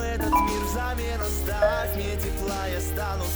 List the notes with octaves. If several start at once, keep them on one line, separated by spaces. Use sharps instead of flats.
D#4
G#5 B5
D#5